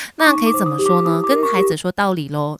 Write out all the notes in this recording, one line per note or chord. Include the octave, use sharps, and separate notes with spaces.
D6
D#4 C#6
D6
C5
D#6
G4
D6
E4 D#6
D6
A#4
C#6
G4